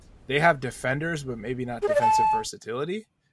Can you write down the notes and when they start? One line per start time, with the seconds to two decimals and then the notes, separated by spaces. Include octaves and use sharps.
1.82 G#4
1.88 D#5
1.95 D5
2.01 A5